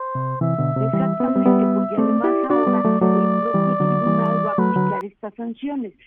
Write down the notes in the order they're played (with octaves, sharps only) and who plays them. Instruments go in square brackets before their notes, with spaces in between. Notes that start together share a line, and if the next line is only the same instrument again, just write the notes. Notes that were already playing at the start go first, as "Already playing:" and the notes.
Already playing: [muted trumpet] C5
[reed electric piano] C3
[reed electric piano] C3 E3 [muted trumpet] E5
[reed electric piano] B2 D3
C3
E3 G3
B3
C4
G3 B3
G3 B3
[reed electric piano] A3 C4 [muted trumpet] D5
[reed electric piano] E4 G4
[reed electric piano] D4 F#4 [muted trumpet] D5
[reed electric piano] G3 B3
F#3 A3
[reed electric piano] F#3 A3 [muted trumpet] D5
[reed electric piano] E3 G3
D3 F#3
E3 G3
[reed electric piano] F#3 A3 [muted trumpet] B4
[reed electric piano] D3 F#3